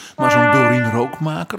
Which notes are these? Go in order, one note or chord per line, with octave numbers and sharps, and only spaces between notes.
D4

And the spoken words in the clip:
Maar zo'n Doreen Rookmaker,